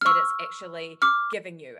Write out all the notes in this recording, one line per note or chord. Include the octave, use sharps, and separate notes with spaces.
F6
C#6 E6
D6 F6